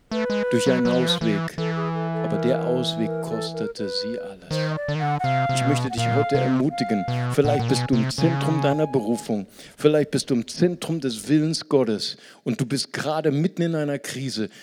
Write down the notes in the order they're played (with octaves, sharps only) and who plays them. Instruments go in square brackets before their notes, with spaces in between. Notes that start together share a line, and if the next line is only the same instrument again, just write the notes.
[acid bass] A3 [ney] B4
[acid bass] G#3
F#3
F#3
F3
E3
F3
E3
[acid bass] E3 [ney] A4
[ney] G#4
A4
A4
A#4
A#4
A4
A#4
B4
[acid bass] D#3 [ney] C5
[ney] D#5
D5
[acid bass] D3
D#3
[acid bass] D3 [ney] F#5
[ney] F#5
[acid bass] C3 [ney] F5
[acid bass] C3
B2
[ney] F#5
[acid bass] A#2 [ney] F5
[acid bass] C3
[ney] F5
[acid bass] B2
[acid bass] A#2 [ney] F#5
[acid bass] A#2
[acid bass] B2 [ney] G#5
[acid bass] C3
[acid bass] C#3 [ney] G#5
[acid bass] C3
C#3